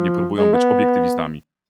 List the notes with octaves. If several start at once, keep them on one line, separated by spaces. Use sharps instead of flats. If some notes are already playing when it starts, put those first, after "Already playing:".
Already playing: F3
G#3
B3